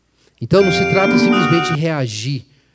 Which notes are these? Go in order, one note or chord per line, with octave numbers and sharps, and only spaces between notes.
F2 G4 F5 G6 D7
D3 A#3 B3 F6
F#4 D#6 F#6 F7